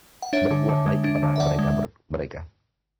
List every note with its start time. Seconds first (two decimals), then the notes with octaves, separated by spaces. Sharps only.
0.22 F#5
0.33 D4 C#5 E5
0.51 D3
0.69 D3
0.86 G#3
1.04 D4
1.23 D3
1.36 E5
1.40 D3 D5 F#5
1.59 G#3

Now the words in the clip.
berbuat baik kepada mereka ber, mereka.